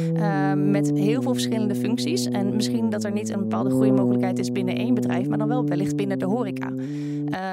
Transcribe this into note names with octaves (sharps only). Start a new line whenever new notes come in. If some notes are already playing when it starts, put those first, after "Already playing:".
Already playing: E3
D3
B2
B2
A2
C3
B2
D3
C3
D3